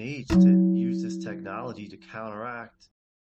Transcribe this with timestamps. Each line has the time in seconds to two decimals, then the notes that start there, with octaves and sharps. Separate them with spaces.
0.30 F#3 E4